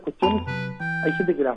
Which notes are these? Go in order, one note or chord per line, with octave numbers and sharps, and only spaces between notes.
F2 B3 A5 B5
C3 F#3 B4
E3 G5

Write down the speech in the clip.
cuestiones, hay gente que las